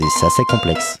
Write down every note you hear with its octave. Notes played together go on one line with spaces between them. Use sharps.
C6
C6
F5
E5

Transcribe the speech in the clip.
assez complexe.